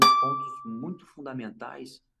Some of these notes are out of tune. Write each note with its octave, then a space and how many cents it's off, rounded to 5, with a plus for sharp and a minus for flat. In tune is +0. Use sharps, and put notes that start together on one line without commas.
D6 -10